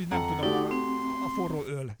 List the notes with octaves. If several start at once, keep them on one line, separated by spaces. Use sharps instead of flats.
F2 F#5 A#5
A3 D#4 F#4 G4 D5
C4 C6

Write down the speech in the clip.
nem tudom, a, a forró öl